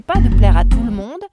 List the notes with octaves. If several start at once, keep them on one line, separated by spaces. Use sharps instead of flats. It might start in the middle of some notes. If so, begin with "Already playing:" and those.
F#1
F#1
C4